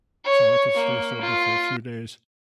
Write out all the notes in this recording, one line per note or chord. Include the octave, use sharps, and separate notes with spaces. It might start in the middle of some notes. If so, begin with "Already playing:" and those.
C#5
A#3
F4